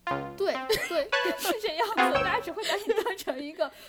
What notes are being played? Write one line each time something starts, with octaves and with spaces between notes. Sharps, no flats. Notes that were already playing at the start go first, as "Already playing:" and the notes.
C#2 F4
C4
B4 C#5 A5 F#6 G#6
B3 C4 F4 F#4 G#4
G1 D2 C#5 G5 E6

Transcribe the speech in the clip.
对对，是这样子， 大家只会把你当成一个